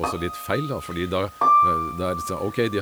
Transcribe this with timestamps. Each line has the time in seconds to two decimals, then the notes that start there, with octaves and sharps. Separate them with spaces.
0.04 D#6
1.41 D6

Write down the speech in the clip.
også litt feil, da. Fordi da det er sånn, Ok, de